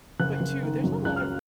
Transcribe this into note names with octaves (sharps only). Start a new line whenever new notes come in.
F#1 F#6
F#1
D#3
F#2
C#2 F#6
F6